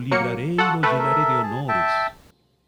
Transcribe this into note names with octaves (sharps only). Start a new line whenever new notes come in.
F#3 A#3 C#7
F4 F#4 A4 F#5
A3 B4 G5
A4 A#4 E5
G#4 A5
E5 G5 A5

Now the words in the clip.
libraré y lo llenaré de honores.